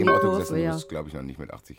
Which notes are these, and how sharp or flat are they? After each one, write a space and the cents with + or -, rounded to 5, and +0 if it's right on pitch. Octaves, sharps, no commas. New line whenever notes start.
G4 +0 C#5 +0